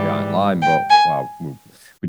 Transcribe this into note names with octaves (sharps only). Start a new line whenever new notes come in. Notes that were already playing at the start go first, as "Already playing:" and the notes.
Already playing: G#2 E3 G3
G5
G#5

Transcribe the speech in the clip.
behind line, but well, we, we